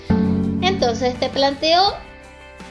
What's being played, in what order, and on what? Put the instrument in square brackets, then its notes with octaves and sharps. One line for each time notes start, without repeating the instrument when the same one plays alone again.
[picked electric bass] F#1 F#2 A3